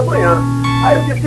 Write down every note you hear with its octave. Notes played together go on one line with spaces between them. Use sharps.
C#4 A5 C#6
A5 C#6 B6 D7